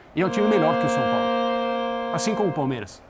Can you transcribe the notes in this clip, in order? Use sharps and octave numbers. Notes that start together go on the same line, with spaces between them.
A#3 C5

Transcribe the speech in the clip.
e é um time melhor que o São Paulo. Assim como o Palmeiras.